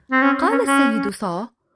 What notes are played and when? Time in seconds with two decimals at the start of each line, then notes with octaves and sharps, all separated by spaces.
0.12 C4
0.22 C#4
0.52 C#4
0.67 C#4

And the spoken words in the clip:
قال السيد صا